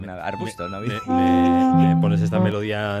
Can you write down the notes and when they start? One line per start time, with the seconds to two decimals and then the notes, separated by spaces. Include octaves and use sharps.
0.24 A5
0.58 E6
1.09 C4 F4
1.73 E3
2.34 A2 F#3